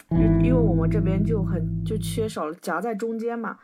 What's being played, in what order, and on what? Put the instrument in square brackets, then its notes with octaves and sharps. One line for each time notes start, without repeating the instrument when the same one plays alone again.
[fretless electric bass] G#1 E3